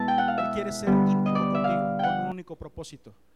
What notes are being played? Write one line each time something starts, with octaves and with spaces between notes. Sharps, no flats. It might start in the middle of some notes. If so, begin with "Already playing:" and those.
Already playing: B2 G#3 B3 E4 E5 A5
G5
F#5
F5
E5
D3 G3 B3
D#5
D5
E5
F5
F#5 G5